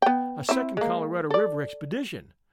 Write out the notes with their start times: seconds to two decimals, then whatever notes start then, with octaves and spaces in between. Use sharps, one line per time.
0.02 B3 G5
0.49 C4 E4 E5
0.77 G#3 A#3
1.31 A4 D5